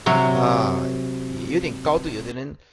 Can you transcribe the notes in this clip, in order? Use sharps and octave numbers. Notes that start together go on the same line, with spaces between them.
C3 F#3 C#5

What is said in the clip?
啊，也有点高度，有的人